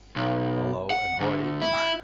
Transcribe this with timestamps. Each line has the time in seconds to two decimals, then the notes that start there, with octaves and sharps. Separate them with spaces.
0.16 B1
0.90 F#5
1.21 D2
1.61 E4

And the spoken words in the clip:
hallo en hoi.